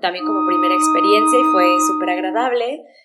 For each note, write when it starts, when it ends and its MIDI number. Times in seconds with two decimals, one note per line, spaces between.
0.20 2.42 63
0.20 2.23 87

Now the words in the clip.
también como primera experiencia y fue súper agradable.